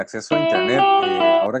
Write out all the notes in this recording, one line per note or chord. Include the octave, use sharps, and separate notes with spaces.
E4
F#4
G4
F#4
E4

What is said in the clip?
acceso a Internet. Eh, ahora